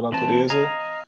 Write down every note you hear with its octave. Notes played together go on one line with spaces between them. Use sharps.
E3 C4 A5
D#5 F5 G#5 A#5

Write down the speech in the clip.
a natureza,